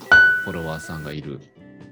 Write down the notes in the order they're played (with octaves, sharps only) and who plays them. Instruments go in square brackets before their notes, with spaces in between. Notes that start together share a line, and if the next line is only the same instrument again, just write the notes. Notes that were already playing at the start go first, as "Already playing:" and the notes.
[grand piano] F#6